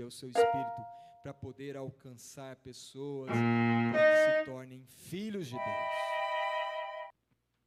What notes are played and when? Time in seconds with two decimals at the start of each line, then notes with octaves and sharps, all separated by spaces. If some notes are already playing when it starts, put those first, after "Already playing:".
0.35 A#4 F5
3.28 A#2
3.95 D#4
5.52 D#5 E5 G5 B5